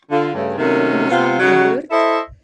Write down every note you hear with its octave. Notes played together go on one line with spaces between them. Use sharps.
D3 F4
G2 C#3 A3
C3 D#3 F#3 A3 A#3 C#4
C3 B3 C4 F4
C#3 F#3 D#4 F#4
E4 A4 C5 D#5 E5